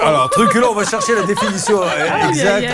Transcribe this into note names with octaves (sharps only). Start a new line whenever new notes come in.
D6
D6
C#6
G5
A5